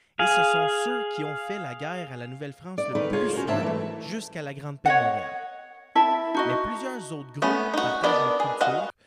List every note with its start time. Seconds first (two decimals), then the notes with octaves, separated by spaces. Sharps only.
0.19 G#4 F5
2.78 D5
2.95 D3 D#3 D#4 B4
3.13 F4 G#4 C#5 F5
3.33 C#4 F#4 A#4 C5
3.47 G#2 A#3 D4 C#5 E5 A5
3.63 E3 A3
4.86 C#5 D#5 F#5
5.95 E4 E5 A5
6.34 D#4 F#4 D#5
7.42 A3 B3 C#4
7.74 D#4 F#4
8.03 B3 D4 A#4 D5 D#5
8.40 G#4
8.61 F#4 D#5 F5 F#5